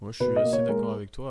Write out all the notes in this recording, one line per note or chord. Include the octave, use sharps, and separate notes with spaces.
B2 B4
D#5
A#3
C#5
G#3 A#4